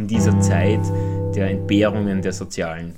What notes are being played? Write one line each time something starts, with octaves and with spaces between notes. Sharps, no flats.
G2 E3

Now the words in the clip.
in dieser Zeit der Entbehrungen der Sozialen,